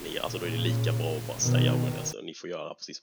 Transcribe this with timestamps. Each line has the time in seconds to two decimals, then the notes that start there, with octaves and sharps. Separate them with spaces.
0.24 A#2 C#3
1.40 B2 D#3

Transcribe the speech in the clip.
ner. Alltså då är det lika bra att bara säga att alltså, ni får göra precis